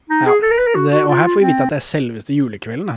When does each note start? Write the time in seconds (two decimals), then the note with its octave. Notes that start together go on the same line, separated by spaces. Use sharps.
0.10 D#4
0.26 G#4
0.43 A4
0.51 A#4
0.58 B4
0.67 A#4
0.75 F#4
0.92 F#4
1.08 F4
1.24 F4
1.41 C4